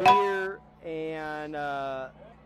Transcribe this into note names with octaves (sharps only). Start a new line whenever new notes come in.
F#5 B5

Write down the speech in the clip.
Beer and uh,